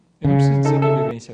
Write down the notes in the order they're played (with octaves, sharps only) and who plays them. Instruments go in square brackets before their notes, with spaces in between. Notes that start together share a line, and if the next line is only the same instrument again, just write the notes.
[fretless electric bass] C#3
[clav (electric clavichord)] D#4 A4
A4 E5